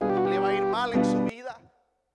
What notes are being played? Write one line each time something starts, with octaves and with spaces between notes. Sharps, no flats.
B2 G3 B3 D4 F4 G#4
G4
F#4
G4
B2 G3 B3 D4 F4